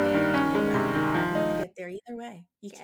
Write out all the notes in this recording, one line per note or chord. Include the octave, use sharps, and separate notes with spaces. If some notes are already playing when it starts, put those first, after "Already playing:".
Already playing: G2 G3 A#3
D#3
C#4
G#3
C3
D#3
F3
D#4